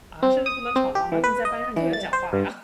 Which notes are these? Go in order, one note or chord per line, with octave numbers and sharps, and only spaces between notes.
C4
D#6
C4
G4
E3
B4
D#5
E3
A6
C5
G2